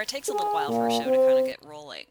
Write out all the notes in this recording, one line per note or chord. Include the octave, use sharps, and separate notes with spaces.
G#4
A#2
C4